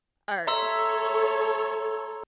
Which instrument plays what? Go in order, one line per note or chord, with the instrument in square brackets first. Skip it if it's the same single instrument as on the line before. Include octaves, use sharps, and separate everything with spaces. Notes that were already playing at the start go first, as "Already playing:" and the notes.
[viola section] A4 C#5 [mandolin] E5 [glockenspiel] A#5 C6 E6